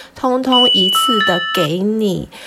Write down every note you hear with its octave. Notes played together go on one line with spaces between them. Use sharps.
F#7
E6
A6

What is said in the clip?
通通一次的给你。